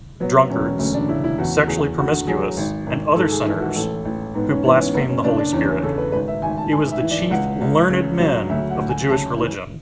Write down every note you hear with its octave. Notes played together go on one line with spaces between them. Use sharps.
F#3 B3
E1 C#4
D2 C#4
D4
C#3 E4
E4
E2 F#4
E2 G#4
D3 F#4
F#3 G#4
G#1
G#1
G#2 A4
G#4
E3 E4
F#4
A1 A4
A1
G#2 B3
C#4
E3 B3
C#4
F#1 B3
C#4
F#1 D4
D4
E2 C#4
C#4
C#3 A4
B4
G#1 B4
E5
G#1 G#5
A5
G#2 G#5
E5
E3
D5
C#2 F#5
C#2
C#3
F#3
D2 E5
F#5
D2
G#5
C#3 A5
E3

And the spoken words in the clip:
drunkards, sexually promiscuous, and other sinners who blasphemed the Holy Spirit. It was the chief learned men of the Jewish religion.